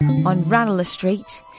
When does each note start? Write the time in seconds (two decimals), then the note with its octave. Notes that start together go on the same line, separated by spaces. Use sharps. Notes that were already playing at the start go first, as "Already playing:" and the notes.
0.01 D3
0.09 C4
0.17 D#3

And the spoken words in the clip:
on Ranelagh Street